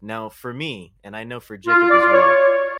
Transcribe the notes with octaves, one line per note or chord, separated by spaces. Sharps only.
F4
F4
D5
F4
C#5